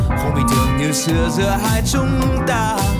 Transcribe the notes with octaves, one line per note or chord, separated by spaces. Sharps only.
A3 B3 C5 E5 G#5
A#3 D4
A3 C4
A#2
E2 C#3 F3
E3 G3 C#4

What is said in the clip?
không bình thường như xưa, giữa hai chúng ta.